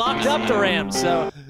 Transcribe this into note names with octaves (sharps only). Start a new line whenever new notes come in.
A2 F4
A3
A2
C4
G3
G2
C4 G4
A3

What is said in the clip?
locked We up the you. Rams, so